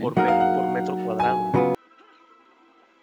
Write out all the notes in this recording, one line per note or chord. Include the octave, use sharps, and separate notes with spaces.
F#3 A#3 D#4 A#4 F#5
F5
F#5
G#5
C#3 F#3 B3 F4